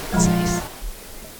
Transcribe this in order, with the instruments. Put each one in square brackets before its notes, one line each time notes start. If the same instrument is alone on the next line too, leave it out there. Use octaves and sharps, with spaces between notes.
[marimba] A#2 F3 G#3 [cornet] F4